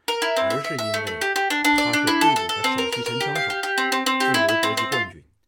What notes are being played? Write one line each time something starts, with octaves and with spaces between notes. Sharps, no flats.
A#4
E4
C4
E5
E5
E5
A3
A3
G4
G4
D4
D4
D5
D4
E4
A4
A4
A4
C4
A#4
A#4
A#4
G4
F5
G4
G4
C4
C4
C4
G4
E4
E4
C4
C4
F4